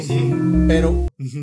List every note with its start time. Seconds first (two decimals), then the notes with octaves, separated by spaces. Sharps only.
0.10 C3 F4
0.31 F3 D#4
0.53 C2 D#4
0.75 C2 F4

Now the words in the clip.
Sí, sí, sí. Pero, Ujú.